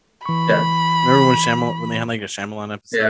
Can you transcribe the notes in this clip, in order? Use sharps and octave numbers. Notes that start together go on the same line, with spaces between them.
E3 B5 C#6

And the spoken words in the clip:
Yeah, Remember when Shyamalan when they had like a Shyamalan episode Yeah.